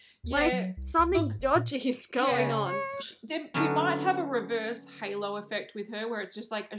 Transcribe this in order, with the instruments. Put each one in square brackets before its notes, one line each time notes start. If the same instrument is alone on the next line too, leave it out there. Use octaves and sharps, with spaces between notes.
[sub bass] D#2
G#1
F#3
C2
C#2
G#2
F#1
A#2
[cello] C#3
C#5
[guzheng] D3 F#3 A3 B3 C#4